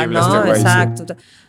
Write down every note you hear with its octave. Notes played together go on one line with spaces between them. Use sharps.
B2
D3
F3
C#4
A#2